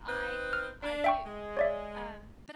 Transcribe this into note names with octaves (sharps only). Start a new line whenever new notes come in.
C4 D#4 B4
F6
D4
E5 G5 C#6
G#3
C#5 D5 E5